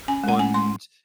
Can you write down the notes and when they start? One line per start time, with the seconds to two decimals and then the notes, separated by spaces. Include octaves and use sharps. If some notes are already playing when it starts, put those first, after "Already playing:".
0.08 C#4 G#5
0.24 G#3 F#5
0.39 C#4 G#5
0.54 G#3 C6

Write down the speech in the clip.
Und